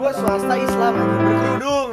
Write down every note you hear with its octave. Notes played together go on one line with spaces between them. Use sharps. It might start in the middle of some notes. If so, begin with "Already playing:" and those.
Already playing: C4
G3
C4
G3
A2
E4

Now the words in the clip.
Gua swasta Islam anjing berkerudung.